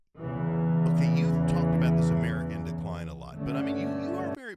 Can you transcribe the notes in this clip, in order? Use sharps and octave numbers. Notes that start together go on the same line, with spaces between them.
E2 C#3 E3
G2 D3 A3 C#4